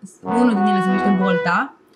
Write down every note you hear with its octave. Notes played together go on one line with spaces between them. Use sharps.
F#2 F#3 B3
F#4
E2 E3 B3
B4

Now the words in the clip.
unul din ele se numește Bolta,